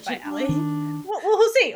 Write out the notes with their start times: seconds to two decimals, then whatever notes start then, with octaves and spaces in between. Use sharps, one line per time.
0.24 D4
0.49 D#3